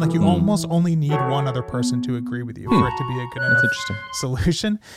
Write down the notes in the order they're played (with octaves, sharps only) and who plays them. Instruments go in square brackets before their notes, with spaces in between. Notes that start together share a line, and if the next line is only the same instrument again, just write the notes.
[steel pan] E3
F#4 A4 C#5
[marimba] B3
[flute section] F#4 A5 B5 C#6
A#5
C#5 F#6
C6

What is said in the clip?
Like you hmm. almost only need one other person to agree with you for hmm. it to be a good enough solution.